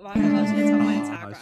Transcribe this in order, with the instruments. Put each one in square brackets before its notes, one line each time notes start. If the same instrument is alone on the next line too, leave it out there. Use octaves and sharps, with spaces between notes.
[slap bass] G#3 A3 [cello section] D4